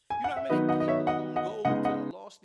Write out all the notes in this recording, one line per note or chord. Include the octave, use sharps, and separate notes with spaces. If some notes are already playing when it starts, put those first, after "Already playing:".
G#5
F#5
E5
D#3 F#3 B3 D#4 B4 D#5
D#5 F#5
D#5
C#5 E5
D#5 F#5
D#5 F#5
C#3 G#3 B3 D#4 D#5 F#5
D#5 F#5